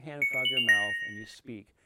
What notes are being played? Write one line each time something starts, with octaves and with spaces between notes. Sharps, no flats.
C#7
C#7
F#7
F7
A#6